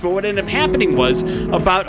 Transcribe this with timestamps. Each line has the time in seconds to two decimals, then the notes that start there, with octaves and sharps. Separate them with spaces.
0.12 B3
0.38 E3 G#3
0.53 F#4
0.66 D#3 F#3
0.93 E3 G#3 B3
1.21 F#3 A3
1.35 A4
1.48 E3 G#3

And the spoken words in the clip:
But what ended up happening was about